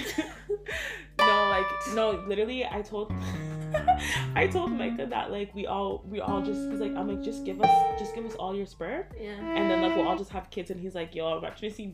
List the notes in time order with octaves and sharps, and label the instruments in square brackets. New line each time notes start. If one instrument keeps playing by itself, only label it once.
[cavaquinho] D5 B5
[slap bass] F#2
D#3
D2
C3
F#2
A#3
[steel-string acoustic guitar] C#4
[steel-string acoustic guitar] A4 A#4 [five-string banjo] G5
[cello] E4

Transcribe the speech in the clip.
no, like no, literally I told I told Micah that like we all we all just he's like I'm like just give us just give us all your sperm Yeah. and then like we'll all just have kids and he's like yo I'm actually seeing